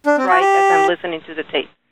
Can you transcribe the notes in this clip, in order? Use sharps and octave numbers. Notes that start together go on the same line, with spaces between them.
D4
C4
F#4
G4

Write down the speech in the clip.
write as I'm listening to the tape.